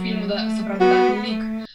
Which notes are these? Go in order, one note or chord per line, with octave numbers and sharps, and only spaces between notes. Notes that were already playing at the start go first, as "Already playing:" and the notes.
Already playing: F#3
A3
B3 F#4
A3